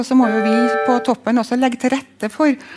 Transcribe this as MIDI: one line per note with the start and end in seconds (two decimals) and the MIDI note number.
0.22 1.07 69
0.22 1.07 74
0.22 1.07 79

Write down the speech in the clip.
Og så må jo vi på toppen også legge til rette for